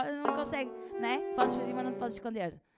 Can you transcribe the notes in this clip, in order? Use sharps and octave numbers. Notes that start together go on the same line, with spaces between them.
D#3 A#3 C#4
A3 F#4
F4 G4
C#3 F3 G3 G#3 B3